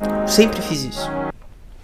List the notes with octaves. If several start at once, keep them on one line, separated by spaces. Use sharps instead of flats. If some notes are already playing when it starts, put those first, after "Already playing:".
Already playing: D#2 D#3 F#3 G#3 C4 D#4
D#3 F#3 C#4